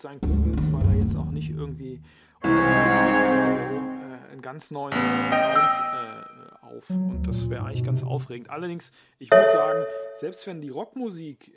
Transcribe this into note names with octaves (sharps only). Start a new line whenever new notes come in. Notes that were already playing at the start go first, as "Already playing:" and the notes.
D2 G#2
D#2 D#3
F#2 A2
D#2
C2 G#2 E3 C4 C#5
A1 B3
D#5 G5
E6
F#3
D2
A#2
G#2
B2
C3
A4 C#5 E5